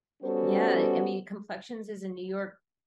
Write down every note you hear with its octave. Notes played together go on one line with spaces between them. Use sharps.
G3 B3 C#4 F#4 A4 C5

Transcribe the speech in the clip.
Yeah, I mean, Complexions is a New York